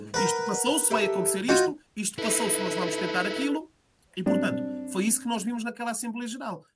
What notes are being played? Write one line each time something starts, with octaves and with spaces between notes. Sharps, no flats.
A#4 B4 F#5
G4 A4 E5
D#4 F4 F#4 G5
D#4 E4 A4 B4
G#2 F#3 G3 C4 D4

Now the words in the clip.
isto passou-se, vai acontecer isto, isto passou-se, nós vamos tentar aquilo e, portanto, foi isso que nós vimos naquela Assembleia Geral.